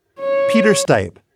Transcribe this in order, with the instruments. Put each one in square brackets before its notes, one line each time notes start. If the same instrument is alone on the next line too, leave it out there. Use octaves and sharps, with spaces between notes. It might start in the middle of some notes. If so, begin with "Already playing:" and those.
[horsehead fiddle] C#5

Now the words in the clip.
Peter Stipe